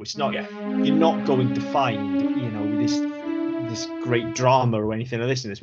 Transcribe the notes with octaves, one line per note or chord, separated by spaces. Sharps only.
G#3
C4
C#4
D4
E4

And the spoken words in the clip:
It's not. Yeah. You're not going to find, you know, this this great drama or anything like this in this.